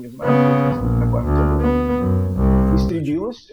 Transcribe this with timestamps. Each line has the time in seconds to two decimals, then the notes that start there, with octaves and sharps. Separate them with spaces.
0.24 C#3 B3
0.76 A#1
1.24 D2
1.61 B3
1.99 F#2
2.36 C2